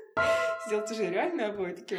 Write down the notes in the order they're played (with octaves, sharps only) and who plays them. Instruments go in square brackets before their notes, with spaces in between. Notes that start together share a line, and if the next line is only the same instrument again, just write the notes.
[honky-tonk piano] E5 C6 B6 [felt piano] F6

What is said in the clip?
Сделать уже реальные обои таким